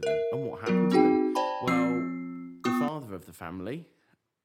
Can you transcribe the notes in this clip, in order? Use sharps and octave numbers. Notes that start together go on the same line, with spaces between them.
A#4 E5
F#3 B3 F4 A#4
C4 D#4 F#4 G#4 G5
C5 D5 G5 A5 B5
F3 C4 F4 E6 C7
B3 F4 C#6 D#6